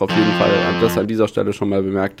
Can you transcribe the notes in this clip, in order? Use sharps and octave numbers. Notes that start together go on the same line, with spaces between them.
F2 F3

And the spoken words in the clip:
Auf jeden Fall das an dieser Stelle schon mal bemerkt.